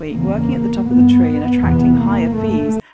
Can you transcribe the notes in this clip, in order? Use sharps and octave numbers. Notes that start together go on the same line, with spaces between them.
E2 C#3 A#3
G2 B3
E2 C3 B3
A#3
G2 A3